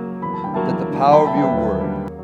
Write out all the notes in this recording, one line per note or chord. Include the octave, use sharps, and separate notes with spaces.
E2 B5
A5
D3 G3 G5
E5 A5
E2
D3 G3
D2 G5 B5
E5 A5
D3 G3 D4 G5
B4 E5
D2 B4
D3 G3 D4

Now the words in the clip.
that the power of your word,